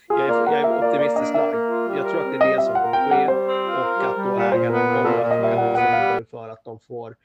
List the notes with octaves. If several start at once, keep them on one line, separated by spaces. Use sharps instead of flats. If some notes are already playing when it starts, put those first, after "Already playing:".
F4 G#4
A#3 D5
A#3 F#5
F4 E5
A#3 D5
A#3 D5
D4 D#5
A#3 E5
A#3
F4
G3
A#4
C4
G3 D#5
F4 E5
A#4 F#5
C4 G5
G3 F#5
G3 C5
C4
F4
A#4
G3
G3
A#2
A#2 C5
B3 A#4
A#2
A#2 A4
D5
A#2
D#5
G3 E5
A#2 F#5
B3 F#5
G3 F5